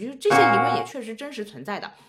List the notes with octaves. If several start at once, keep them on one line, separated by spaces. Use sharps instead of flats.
A#2 A#3 C#4 F#4